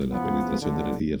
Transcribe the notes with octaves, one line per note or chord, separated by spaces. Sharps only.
F3 B3
B1 D3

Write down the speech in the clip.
de la penetración de energías